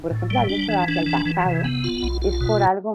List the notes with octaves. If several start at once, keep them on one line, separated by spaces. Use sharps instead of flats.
A2
G3
D4
E3
D4
E3
E3
C3
B3
F4
B1
F4
B2